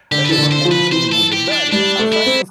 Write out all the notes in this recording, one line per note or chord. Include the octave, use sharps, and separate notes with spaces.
D3 G4
B4
E3 A4
D3
C5
F3
B4
E3 C5
A4
G4
D4
G3 D4
A3
E4
C4